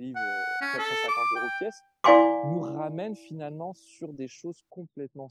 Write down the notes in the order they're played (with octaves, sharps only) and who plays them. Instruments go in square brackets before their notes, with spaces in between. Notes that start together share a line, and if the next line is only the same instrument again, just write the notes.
[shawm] F#5
C#4
A4
D6
G5
[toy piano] E4 D5 F5 G#5 C6 D6